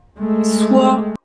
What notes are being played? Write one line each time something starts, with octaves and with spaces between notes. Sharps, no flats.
G#3 A3